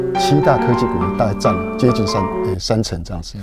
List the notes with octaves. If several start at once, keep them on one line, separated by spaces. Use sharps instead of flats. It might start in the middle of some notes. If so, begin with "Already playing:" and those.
Already playing: C3 F#3
F#3 G5
A5
A#3
C6
G2 D6
A3 D6
A3 D6
C6
A#5
F#3